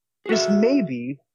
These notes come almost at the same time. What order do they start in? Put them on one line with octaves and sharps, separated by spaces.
G#4 F#4 E5 A4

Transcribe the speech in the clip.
just maybe,